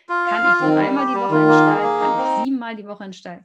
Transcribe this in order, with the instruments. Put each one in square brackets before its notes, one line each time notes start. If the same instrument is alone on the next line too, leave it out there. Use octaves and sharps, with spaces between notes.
[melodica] F4
F5
F4
[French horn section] D#3 [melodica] C4
[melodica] G3
G4
G3
[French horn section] D#3 [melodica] F4
[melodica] A#3
G#4
A#3
D#4
C4